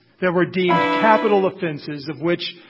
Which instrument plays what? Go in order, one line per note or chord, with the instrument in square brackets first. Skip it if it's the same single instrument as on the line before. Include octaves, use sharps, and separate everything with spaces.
[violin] D4 B4 [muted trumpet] E4 [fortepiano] F5 B5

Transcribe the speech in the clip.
that were deemed capital offenses, of which,